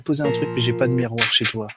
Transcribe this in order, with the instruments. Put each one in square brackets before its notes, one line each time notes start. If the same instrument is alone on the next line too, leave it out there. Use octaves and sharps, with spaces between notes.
[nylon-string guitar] A#2 F3 A#4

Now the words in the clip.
poser un truc, mais j'ai pas de miroir chez toi.